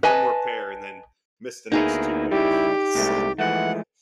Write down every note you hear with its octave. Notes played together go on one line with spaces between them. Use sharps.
B4 D#5 G#5 A5
D2 A#3 B3 D#4 E4 G#4 A#4
C#3 G3 E4 G4
C2 A#2 G#3 A3
E3 F3 G#3 A3 F#5